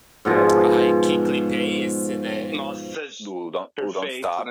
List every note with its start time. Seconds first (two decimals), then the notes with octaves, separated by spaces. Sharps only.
0.25 G#2 B2 F3